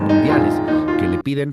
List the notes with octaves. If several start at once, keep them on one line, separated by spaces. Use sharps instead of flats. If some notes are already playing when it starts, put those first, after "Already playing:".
Already playing: F1 F2 D#3
D#4
A#1 G#2 D#3 F4
D#2 D#3 D#4
F4